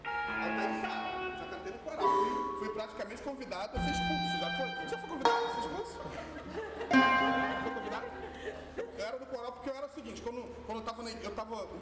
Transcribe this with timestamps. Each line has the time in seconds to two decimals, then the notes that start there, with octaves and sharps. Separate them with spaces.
0.06 A#4 G#5
0.28 A2
0.61 G5
0.85 F#4
2.00 D#4 G4 G#4 B5 C#6
3.77 F3 G5
5.25 A#4
6.91 C4 F5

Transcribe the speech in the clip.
Altair sabe, eu já cantei no coral. Fui, fui praticamente convidado a ser expulso. Já foi? Já foi convidado a ser expulso? Foi convidado? Era do coral porque eu era o seguinte, quando, quando eu estava eu tava um